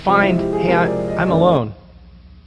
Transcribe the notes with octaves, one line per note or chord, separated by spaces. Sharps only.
C3 F3 G#3 C4
E4
G4
G#4
C3 F3 G#3 C4 A#4
D5
D#5
F#2 D#3 F#3 A3 C#4 D5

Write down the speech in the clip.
find, hey, I, I'm alone.